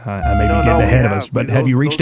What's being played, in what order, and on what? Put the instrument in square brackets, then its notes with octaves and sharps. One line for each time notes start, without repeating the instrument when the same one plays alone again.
[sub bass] C#2 [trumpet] F5